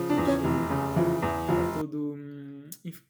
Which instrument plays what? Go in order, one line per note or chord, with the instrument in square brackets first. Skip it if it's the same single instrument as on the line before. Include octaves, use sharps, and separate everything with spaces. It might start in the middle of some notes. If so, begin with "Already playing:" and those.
Already playing: [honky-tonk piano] C#3 F3
[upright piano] D4
[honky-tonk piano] E2
[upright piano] C#4
[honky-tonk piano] F1 [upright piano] E3
[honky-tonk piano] C#3
[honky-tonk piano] E3 [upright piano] F3
[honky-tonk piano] E2
[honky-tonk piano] F1 [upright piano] F3